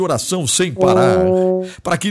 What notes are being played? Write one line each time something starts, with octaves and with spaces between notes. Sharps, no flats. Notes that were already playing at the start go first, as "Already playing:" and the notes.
F#3